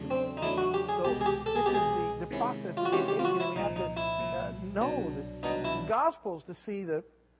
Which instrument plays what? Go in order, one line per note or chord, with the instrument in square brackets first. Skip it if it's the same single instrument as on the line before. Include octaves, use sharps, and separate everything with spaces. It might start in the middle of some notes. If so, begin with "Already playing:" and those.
Already playing: [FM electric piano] E2 C#3 F#3 A3 D4
[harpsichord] C4
D#4
[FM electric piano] E2 C#3 F#3 A3 D4 [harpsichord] E4
[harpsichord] F#4
G4
G#4
[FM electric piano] C2 B2 G#3 B3 [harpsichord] G4
[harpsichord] G#4
G4
A4
G#4
[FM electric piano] C2 B2 G#3 B3 [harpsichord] G4
[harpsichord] G#4
[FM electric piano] C3 D#3 G#3 C#4 E4
[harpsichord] F4
F#4
[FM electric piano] C3 D#3 G#3 C#4 E4 [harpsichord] G4
[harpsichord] G4
F4
F#4
E4
[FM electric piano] C2 A#2 F3 [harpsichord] D#4
[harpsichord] D#4
E4
[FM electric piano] C2 A#2 F3
C2 B2 F#3 B3 D4
[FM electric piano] C2 B2 F#3 B3 D4 [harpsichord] D#4
[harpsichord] E4